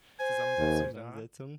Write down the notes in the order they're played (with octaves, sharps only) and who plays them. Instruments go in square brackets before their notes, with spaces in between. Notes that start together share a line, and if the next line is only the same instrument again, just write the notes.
[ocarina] C5 [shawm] G#5
[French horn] D#2